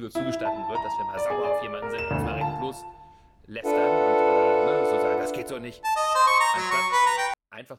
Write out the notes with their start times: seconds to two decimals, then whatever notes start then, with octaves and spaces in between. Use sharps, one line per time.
0.15 E4
0.45 A5
0.75 A#5
1.17 D5
1.30 G#4
1.45 D5
1.82 A#4
1.98 E7
2.11 D2
2.23 F4
2.41 A5
3.65 D4 F4 A4 B4 E5 F#5
5.84 A5
5.96 D#5
6.15 C5
6.27 C#6
6.40 A#5
6.57 F#3
6.71 C#6
6.92 B4
7.06 A#5
7.18 G5